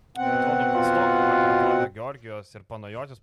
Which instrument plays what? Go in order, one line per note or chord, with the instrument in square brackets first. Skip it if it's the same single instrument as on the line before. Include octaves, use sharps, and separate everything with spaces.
[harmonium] B2 C4 F#5
[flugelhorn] F4